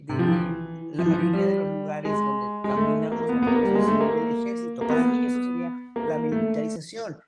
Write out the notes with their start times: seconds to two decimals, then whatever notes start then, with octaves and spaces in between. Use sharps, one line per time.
0.09 C3
0.19 F3
0.27 E3
0.99 F3
1.06 E3
1.13 F3
1.33 G3
2.05 G#3
2.64 G#3
2.77 A3
3.12 A#3
3.29 B3
3.42 B3
3.47 A#3
3.63 G3
3.75 G#3
3.88 A3
4.01 A#3
4.81 A#3
4.90 B3
5.96 A#3
6.32 A3